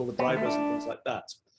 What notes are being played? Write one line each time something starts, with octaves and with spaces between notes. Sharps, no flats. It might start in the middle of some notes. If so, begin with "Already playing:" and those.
B3
D#3
A3
D4